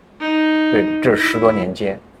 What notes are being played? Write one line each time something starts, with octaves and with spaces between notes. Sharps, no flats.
D#4
E4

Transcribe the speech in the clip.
对，这十多年间，